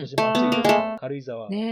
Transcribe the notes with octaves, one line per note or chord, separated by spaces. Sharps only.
A3
B3
A#3
G#3 A3